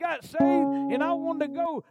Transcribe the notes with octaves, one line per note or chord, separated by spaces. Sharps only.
C#4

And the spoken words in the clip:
got saved and I wanted to go